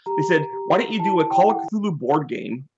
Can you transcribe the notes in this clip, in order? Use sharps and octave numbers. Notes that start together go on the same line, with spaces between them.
G4 A#5
G4
E4 A5
G5
E4 F#5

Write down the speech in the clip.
They said, why don't you do a Call of Cthulhu board game?